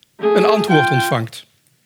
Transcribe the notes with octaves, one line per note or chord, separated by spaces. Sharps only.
A3 G#4
F4 G5